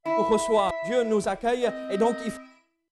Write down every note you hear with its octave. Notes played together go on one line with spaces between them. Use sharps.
E4 E5
C4 D#5